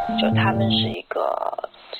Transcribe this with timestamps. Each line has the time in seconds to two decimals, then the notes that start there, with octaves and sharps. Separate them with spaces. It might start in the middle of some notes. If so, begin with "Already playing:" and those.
Already playing: F5 G5
0.09 A3
0.32 A2
0.56 A2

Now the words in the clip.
就他们是一个